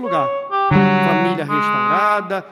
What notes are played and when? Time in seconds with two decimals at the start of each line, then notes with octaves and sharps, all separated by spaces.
0.05 C#5
0.52 G4
0.71 D3 F#3 G3
1.50 G#3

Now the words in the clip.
lugar. Família restaurada,